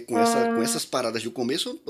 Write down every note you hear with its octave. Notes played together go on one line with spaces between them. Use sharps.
A#3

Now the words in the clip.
com, essa, com essas paradas do começo?